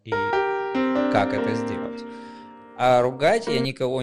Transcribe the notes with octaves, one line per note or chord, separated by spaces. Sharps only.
A#4
G4
C4
D4
A#3
A#3